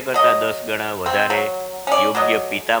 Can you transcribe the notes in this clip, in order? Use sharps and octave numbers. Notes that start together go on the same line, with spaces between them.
F#3 D#5
C4
F#3
C#4 D5
F#3 D5 D#5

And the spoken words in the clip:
કરતાં દસ ગણા વધારે યોગ્ય પિતા